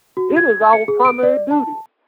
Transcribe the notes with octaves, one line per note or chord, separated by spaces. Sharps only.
F#4
G#6
C#7
G#4
D7
D5
A5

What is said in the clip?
It is our primary duty